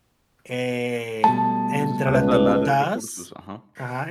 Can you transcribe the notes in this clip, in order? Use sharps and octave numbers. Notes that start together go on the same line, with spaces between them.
B2 G3 A3 A5
C#2 B4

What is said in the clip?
Eh, entre las diputadas, ajá.